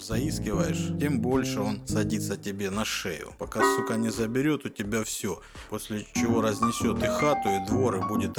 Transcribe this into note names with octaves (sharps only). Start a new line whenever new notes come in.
A#1 G#2
F#2 E3 F3
C3
G#2 D#3
C#4 F4 G4 E5 B5 D#6
E2
A1
D6
D#1
D#5
C7
G5
G5
G#1
C#6
F#1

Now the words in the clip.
заискиваешь, тем больше он садится тебе на шею. Пока, сука, не заберет у тебя все, после чего разнесет и хату, и двор, и будет